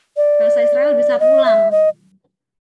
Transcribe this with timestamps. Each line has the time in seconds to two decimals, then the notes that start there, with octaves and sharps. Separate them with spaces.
0.17 D5
1.20 D#5
1.45 E5
1.71 D#5